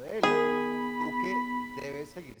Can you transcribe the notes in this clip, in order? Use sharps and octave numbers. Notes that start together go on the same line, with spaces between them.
D#3 B3 D#4 G#4 B5